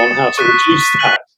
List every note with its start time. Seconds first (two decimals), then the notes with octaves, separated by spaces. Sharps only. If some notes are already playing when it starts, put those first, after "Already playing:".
Already playing: D#6 A6 C#7 E7
0.38 C#6 F#6 B6
0.99 F#6 B6 D#7 F#7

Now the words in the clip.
on how to reduce that.